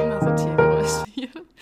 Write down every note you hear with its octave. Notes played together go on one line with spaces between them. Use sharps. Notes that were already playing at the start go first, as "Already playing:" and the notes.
Already playing: D#2 A#4 D#5
D#3 A#3
D#2 A#4